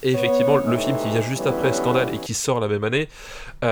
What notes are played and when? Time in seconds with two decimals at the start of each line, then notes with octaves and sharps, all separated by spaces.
0.13 B3 C#5
0.62 G#2 C3 E3 A3 D#4
1.35 D3 E3 F#3 G3 B3 C#4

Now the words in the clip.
Et effectivement le film qui vient juste après Scandale et qui sort la même année